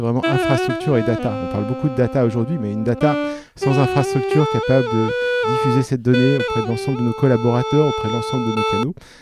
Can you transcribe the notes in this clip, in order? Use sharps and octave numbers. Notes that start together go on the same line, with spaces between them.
E4
F#4
E4
F#4
E4
F#4
E4
B3
C4
D4
G4
F#4
G4
G4
A4
B4
A4
B4
A4
B4
B4
A4
F#4
G4
A4
A4